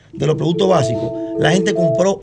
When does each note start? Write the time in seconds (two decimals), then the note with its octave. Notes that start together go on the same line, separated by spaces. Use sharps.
0.13 E4
0.34 E4
0.54 A4
0.74 E5
0.95 E4
1.14 E4
1.35 A4
1.56 A4
1.76 E5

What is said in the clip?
de los productos básicos, la gente compró